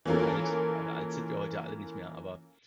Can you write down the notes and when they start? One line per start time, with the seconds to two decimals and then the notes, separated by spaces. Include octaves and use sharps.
0.06 E3 A#3 C#4 F4 A4 A#4